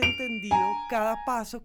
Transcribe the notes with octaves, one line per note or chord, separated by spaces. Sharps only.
D7 F7
G#5 A#5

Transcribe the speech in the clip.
entendido cada paso